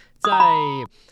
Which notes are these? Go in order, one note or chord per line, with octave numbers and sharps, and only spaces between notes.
D#6
A#5
B5